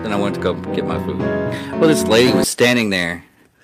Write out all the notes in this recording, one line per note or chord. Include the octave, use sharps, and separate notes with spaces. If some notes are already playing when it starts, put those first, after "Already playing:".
Already playing: E2
C3 F3
F#2
D#3 G3 B3
F#2
C#3 E3 G#3 C#4
C#3
F#3 A3
F#2
C#3 F#3 A3 C4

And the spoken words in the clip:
Then I went to go get my food. Well, this lady was standing there.